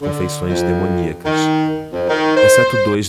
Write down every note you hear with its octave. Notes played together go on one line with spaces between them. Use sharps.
D3
F2
D#3
F2
D#3
C5